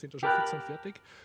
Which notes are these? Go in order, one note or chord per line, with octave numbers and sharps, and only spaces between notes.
G4 A#4 A5 B5 F#6